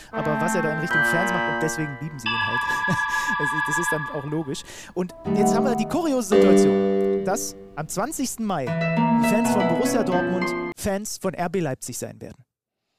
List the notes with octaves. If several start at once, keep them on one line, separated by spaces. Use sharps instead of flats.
A3 C4
A#2 B5 G6
A5 B5 D6 G#6
E4
D#3 G3 A3 B3 D#4 B4
B3 E4 G4
G2
E3
E5
A#3
E5
B2
E4
C#4
F3
C6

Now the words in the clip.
Aber was er da in Richtung Fans macht und deswegen lieben sie ihn halt. das, ist, das ist dann auch logisch. Und jetzt haben wir die kuriose Situation, dass am 20. Mai die Fans von Borussia Dortmund Fans von RB Leipzig sein werden.